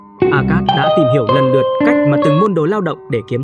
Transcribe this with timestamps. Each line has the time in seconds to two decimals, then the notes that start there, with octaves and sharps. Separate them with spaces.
0.22 F#4
0.37 C2
0.69 G5
0.84 D#5
1.29 C5
1.81 D4
2.22 C#5